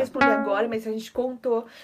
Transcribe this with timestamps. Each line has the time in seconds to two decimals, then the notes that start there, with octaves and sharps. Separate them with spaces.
0.21 C#4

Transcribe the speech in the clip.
responder agora, mas a gente contou